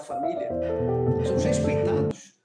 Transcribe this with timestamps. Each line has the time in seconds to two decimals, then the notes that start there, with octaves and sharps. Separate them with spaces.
0.10 F5
0.23 E5
0.37 D5
0.50 E2 C5
0.69 A4
0.78 B2 B3
0.88 G4
1.06 F1 A4
1.26 C5
1.35 F2 D3 A3
1.45 D5
1.64 G1 A4
1.83 F4
1.92 D3 A3